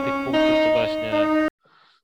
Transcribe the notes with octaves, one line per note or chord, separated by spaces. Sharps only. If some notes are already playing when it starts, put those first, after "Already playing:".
Already playing: C#4
D#4
D#4